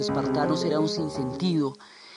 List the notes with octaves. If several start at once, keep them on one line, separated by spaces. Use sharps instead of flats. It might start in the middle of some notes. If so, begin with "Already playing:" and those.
Already playing: G#3
C#2
C3
F3
G#3
G#3
D#2
D#2
C#3
G#3